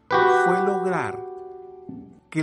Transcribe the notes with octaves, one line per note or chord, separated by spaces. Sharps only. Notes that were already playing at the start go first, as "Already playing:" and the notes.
F#4 G4 B4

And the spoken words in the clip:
fue lograr que